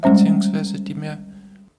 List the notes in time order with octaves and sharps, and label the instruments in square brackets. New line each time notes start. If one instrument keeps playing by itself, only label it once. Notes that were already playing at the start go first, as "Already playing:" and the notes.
[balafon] G3 G#3 C#4 C5 E5